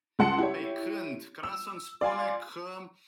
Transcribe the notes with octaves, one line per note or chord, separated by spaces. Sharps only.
C#2 G#3 F#5 A5 C6 C#7
E4 G4 C#5
E6
D5 F5 G#5 C6